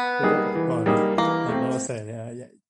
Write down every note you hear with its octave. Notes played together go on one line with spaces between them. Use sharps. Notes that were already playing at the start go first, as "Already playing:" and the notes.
Already playing: B3
G3 A#3 D#4 G#4
E3
G3 A#3 D#4 G#4
E3 A#3
A3 C4